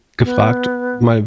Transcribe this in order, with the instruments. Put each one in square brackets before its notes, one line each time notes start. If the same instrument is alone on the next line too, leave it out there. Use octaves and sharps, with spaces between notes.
[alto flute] B3